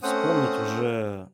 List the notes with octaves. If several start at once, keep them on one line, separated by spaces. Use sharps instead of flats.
A3 C4 C#4 C5 F#5 D#6